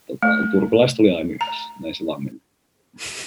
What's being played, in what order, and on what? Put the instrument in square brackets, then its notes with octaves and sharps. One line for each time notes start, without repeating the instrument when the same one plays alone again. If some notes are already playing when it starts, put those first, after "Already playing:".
[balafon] A3
A#5